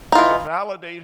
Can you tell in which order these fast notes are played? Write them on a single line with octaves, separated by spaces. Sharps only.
D#4 F4 E3